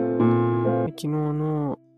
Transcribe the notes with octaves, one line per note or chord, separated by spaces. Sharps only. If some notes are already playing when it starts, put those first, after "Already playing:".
Already playing: A#2 A3 C4 F4
A#2
A3 C4 F4